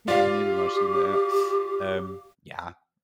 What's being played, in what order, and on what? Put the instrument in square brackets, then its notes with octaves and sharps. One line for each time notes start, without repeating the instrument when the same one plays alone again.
[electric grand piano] F4 [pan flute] G4 [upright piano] D5 F5